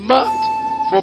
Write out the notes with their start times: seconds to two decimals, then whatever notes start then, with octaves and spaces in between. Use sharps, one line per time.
0.25 A5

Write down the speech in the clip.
marked for